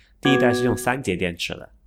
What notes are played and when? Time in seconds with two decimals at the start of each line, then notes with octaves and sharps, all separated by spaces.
0.25 B3 F#4 D6 G#6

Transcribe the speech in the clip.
第一代是用三节电池的。